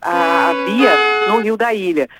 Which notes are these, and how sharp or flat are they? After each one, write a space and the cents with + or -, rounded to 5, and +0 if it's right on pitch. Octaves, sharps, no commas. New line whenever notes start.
C#4 +0 B4 +10
G#4 +40 F#5 +0